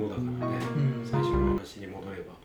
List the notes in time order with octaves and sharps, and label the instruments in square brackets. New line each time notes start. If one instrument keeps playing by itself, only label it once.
[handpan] B2
[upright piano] A2 D#5 C#6
A#3
[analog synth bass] C#3 [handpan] G#3 [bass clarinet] F4 [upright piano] A#5
[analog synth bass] C2 [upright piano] G3